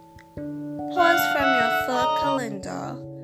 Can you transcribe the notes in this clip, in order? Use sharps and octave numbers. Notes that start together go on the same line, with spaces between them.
F5 F#5
E5 F#5
D#5 A#5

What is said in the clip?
Pause from your full calendar